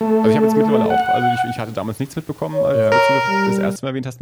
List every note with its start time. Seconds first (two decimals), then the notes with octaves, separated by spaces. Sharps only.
0.01 A3
0.90 F#5
2.55 C#5
2.92 A#4
3.28 G3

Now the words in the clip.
Also ich habe jetzt mittlerweile auch, also ich, ich hatte damals nichts mitbekommen, als, ja. als du das, das erste Mal erwähnt hast.